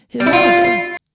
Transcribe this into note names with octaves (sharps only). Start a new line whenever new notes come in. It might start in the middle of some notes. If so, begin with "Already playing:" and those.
G3
E4
F4